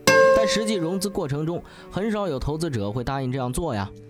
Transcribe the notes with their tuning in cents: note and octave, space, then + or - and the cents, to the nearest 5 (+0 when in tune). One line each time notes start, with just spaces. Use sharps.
C5 +35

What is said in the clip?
但实际融资过程中，很少有投资者会答应这样做呀。